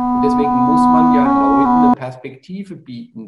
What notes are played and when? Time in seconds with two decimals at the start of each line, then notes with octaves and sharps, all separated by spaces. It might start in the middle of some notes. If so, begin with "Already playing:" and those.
Already playing: B3
0.43 B3
1.25 C#4
1.65 B3